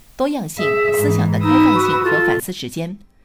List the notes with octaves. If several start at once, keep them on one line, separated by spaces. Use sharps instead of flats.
G#4 E5
G#2 E3
D#4 B4 D#6 E6
F#4
F4 A4